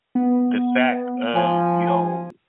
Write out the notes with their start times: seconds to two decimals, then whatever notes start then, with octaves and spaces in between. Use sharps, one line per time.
0.15 B3
1.35 F3 G#5